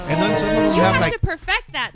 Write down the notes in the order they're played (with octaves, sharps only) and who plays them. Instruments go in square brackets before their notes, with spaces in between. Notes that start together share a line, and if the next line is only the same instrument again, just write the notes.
[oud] E3 [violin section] D#4
[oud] D#3
D3
[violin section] D#4
[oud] D#3
[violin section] E4
[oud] A2